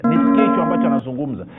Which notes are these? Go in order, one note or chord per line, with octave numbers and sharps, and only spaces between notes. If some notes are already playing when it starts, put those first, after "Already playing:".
A#3
C#4
A#3
A#3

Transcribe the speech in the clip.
Nisikie hicho ambacho anazungumza.